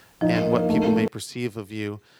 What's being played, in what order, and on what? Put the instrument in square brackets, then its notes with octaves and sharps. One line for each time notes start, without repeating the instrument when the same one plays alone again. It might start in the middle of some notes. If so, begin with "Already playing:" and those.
[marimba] F3 [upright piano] D#4
[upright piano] A#3
A#3
A3
A3